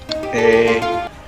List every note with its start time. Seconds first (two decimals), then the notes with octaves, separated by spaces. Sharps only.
0.09 D#4
0.23 G4
0.38 A4
0.53 G4
0.68 F4
0.82 F4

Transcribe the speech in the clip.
Eh,